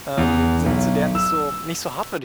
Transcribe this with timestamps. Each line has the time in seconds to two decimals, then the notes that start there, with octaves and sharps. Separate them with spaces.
0.17 E2
0.66 B1
1.15 E6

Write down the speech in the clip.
ähm, sind zu der nicht so, nicht so hart, würde